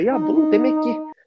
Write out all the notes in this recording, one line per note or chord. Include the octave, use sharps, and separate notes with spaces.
D#4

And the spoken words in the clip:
Ya bunu demek ki